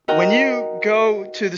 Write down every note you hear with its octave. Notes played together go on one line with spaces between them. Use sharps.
D#4 F#4 A#4 D#5 G5 A#5